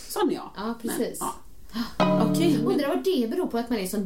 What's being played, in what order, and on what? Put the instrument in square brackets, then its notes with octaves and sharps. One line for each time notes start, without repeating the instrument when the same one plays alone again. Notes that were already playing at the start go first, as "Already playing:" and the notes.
[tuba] D3 [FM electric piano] F#3 [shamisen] D#4 D#5 B5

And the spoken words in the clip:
Sån är jag. Ja, precis. Men, ja. Okej, men... Undrar vad det beror på att man är sån.